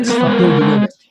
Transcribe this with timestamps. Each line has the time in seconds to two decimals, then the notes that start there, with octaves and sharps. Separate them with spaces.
0.09 B3 A#4
0.21 B4
0.27 G#3
0.33 A#4
0.43 G#3
0.61 G#3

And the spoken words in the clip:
Beautiful. good living.